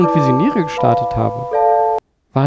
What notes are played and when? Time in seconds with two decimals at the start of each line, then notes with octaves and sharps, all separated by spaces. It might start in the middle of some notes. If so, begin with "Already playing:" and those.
0.01 E4 B4 D5 A5 D6
0.77 B4 F5 B5
1.51 A4 D5 F5 A5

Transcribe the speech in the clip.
und Visionäre gestartet habe, war